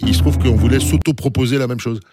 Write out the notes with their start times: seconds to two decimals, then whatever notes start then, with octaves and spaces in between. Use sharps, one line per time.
0.03 E2 C4
0.21 C3
0.31 C#4
0.40 E2
0.57 C3 D4
0.75 E2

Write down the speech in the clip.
Il se trouve qu'on voulait s'auto-proposer la même chose.